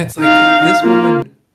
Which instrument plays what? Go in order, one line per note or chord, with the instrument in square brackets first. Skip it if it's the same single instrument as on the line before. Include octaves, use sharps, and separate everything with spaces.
[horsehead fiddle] D#4 F5
A#3 F4